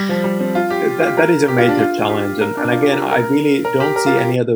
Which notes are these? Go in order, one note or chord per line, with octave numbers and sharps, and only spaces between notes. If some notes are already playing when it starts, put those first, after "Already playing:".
Already playing: G3
F3
G3
C4
F4
G4
F4
G4
A#4
G4
F4
D4
F4
G4
A#4
D4
F4
G4
A#4
A#4
A#4
G4
A#4
F4
G4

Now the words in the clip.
that that is a major challenge, and and again, I really don't see any other